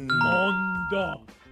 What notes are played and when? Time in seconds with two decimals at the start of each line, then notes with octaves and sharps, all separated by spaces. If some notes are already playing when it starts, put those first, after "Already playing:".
0.10 F6
0.21 A#5
0.32 A#5